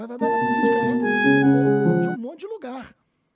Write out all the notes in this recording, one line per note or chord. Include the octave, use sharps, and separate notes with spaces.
A#3 A5
B2
A#3
B2
G#3 G#5
C#3
C#3 F#5
G#3
F3